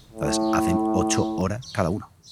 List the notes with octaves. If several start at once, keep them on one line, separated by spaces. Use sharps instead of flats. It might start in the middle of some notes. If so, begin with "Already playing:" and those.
A2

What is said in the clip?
Entonces, hacen ocho horas cada uno.